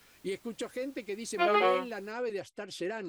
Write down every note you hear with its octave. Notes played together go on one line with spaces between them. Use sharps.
F4
G#3
G#4
F#3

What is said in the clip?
Y escucho gente que dice, volé en la nave de Astar Sheran.